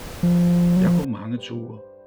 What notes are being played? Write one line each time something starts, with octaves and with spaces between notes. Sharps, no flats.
F3
F#3
F3